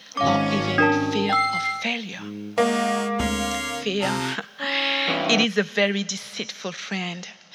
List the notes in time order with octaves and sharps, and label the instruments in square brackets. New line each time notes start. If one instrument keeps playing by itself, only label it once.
[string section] G#1 C#4 [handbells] F5 D6
[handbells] D4 A#4 A5
[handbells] G5 E6 [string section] C7
[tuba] G#2
[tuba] G#3 [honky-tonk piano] A#3 [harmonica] D#4 F#4
[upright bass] D2 C4 [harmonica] C#5 F5 C6
[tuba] C3 [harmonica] F3 A4 A#5
[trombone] C#4
[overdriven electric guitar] G2 E3